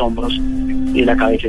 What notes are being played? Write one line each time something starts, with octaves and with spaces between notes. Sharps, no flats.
C4